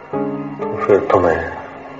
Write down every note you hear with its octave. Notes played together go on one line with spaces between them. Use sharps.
D3 G#3 C#4 G#4
G#3 D4 A4